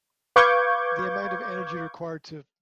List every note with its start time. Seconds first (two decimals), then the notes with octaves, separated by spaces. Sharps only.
0.36 B4 F5 C#6 D6 G6 G#6